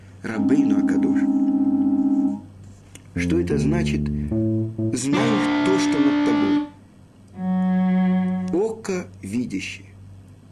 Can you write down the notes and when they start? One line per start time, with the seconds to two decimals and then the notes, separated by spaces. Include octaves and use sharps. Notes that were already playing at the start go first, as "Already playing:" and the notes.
0.35 G#3 C4 C#4 D#4
3.16 F2
3.51 D2
4.31 A2
4.79 A2
5.13 D4 C5
7.37 F#3